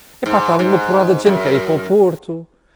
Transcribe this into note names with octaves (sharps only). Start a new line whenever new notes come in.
G#2
G#2
F#2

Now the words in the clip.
É pá, está ali uma porrada de gente, quer ir para o Porto,